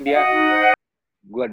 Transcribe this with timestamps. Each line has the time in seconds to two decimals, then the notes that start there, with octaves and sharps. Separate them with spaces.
0.05 F5
0.12 F#4 D#5 F#5
0.31 D#4
0.49 C5